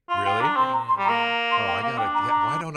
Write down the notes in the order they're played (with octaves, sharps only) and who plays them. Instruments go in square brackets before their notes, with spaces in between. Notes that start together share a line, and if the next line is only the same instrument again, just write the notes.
[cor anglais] F4 [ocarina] C6
[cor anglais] F4 [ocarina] G5
[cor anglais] D4 [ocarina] A#5
[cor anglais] C4 [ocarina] C6
[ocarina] A#5
C6
[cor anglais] G3
[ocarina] A#5
[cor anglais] A#3
[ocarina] C6
G5
[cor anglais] A#3 [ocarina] F5
[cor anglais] D4 [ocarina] G5
[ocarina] A#5
A#5